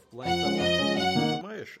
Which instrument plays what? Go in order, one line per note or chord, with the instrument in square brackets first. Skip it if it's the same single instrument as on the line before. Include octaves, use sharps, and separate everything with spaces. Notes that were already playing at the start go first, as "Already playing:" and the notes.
[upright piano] F2 [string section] F#5
[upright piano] F3 G#3 C#4
[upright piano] F2 [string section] D#5
[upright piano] F3 G#3 C#4
[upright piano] F#2 [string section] F#5
[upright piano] D#3 A#3 D#4